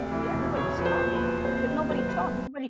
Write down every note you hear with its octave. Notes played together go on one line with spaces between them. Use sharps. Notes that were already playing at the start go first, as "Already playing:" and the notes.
Already playing: D2 C3 D5
E3
E1
C#3 C#5
F3 B4
C5
D#2
B4
D#2
C3 C5
D#3
F#3 B4
C5
C2 B4